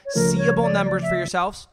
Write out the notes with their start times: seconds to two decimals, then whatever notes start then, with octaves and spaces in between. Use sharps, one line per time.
0.06 C#5
0.15 C#2 C#3 F3 A3 A#4
0.35 A#4
0.38 C#5
0.62 D5
0.84 D5
1.02 E5